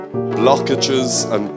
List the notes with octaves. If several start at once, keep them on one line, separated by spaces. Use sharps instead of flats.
A#2 G4
G#4
F3 A#4
A#2 C#5
F3 E5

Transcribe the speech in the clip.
blockages and